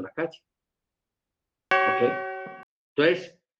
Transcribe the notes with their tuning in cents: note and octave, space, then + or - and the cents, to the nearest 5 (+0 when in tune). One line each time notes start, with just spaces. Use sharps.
F#4 +45 C#5 -10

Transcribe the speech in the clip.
la calle. ¿Ok? Entonces,